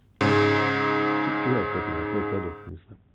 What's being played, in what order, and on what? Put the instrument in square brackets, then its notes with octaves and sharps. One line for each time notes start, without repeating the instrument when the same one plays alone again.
[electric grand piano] G#2 C#3